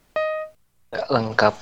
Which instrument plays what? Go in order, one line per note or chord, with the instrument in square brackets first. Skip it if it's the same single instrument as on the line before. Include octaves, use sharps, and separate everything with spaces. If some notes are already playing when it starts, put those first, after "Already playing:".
[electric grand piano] D#5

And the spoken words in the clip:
Nggak lengkap.